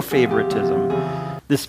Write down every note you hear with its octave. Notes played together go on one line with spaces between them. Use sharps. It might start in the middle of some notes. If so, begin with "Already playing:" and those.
E2 C3 F3 G#4
G4
E2 C3 F3
F2 C#3 E3 G#4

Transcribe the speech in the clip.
favoritism. This